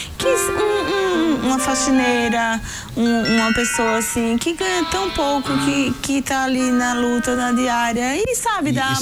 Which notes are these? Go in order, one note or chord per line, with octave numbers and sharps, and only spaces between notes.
F4 G4
C5
A#3
C4 D5
G#5
G6 F7
F6 B6 E7
F6 F#6 A#6 C#7 F7 G7
D#7 E7
A#5 F#6
E6 C7
E4
C#4 E4
A3
C#3 F#3 G3 A4
D#4